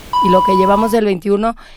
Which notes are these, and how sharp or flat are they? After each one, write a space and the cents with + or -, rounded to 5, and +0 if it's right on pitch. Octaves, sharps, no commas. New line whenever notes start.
B5 +0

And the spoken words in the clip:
y lo que llevamos del XXI,